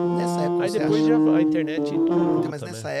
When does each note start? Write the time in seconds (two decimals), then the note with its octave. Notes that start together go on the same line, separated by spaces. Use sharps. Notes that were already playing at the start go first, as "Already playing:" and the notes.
Already playing: F3
0.80 D#3
1.77 D3
1.94 E3
2.11 F3
2.26 D#3